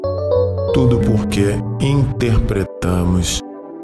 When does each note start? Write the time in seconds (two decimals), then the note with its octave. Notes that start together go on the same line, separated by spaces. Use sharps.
0.04 F#2 C#5
0.18 D5
0.31 F#2 B4 C#5
0.58 C#5
0.68 F2 A#4 C5
1.01 G#3
1.34 A#2
1.66 A#2
1.99 G#2
2.31 A#3